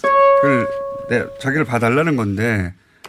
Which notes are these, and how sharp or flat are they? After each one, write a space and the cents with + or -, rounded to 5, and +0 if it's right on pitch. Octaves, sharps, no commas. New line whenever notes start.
C#5 -5